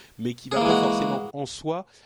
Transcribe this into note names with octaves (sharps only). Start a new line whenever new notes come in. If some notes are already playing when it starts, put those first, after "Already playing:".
E3 G#3 A#3 F#4 G#4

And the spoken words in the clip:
mais qui va pas forcément en soi